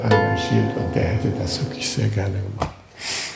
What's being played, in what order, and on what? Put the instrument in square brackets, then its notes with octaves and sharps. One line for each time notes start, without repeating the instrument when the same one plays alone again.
[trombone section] A2 C#3 B3 [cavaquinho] F4 [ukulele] A4 [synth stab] B4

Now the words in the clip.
engagiert und der hätte das wirklich sehr gerne gemacht.